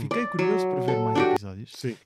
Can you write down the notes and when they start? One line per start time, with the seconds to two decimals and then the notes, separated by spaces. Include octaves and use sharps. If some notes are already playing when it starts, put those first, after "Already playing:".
0.11 D5
0.39 F#3
0.88 A4
1.15 D4 F#4 G4